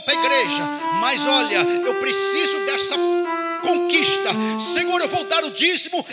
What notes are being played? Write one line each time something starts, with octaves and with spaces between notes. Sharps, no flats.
E4
D4
E4
D4
F4
G4
F4
E4
F4
G4
A3
F4
G4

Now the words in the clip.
para a igreja, mas olha, eu preciso dessa conquista. Senhor, eu vou dar o dízimo,